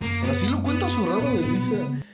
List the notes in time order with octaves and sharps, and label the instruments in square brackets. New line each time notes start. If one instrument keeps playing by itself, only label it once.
[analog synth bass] F#2 [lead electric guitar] A#3
[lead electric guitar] B3
B3
[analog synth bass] A#2
G#2
A#2
B2
A#2
D#3
C#3